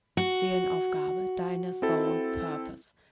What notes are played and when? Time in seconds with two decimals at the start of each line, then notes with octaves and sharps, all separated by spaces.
0.17 F#4
1.82 C4 E4 A4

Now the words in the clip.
Seelenaufgabe, deine Soul Purpose.